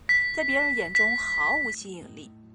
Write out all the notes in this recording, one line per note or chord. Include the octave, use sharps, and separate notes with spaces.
B6
B6